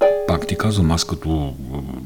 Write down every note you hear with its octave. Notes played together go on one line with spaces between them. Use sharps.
G#4 D5 G5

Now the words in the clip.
пак ти казвам, аз като